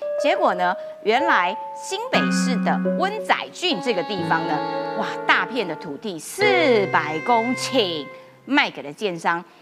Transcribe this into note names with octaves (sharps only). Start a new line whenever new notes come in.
D5
D#5
C#5 A5
F#3 C4 D#6 G#6 D#7
F#4 C#5
C#4
E3 A3 D4 A#4
C3 F#4 B4 C5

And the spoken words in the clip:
结果呢，原来新北市的温仔郡这个地方呢，哇，大片的土地四百公顷卖给了建商，